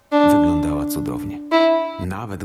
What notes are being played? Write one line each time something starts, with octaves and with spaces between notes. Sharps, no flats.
D4
E4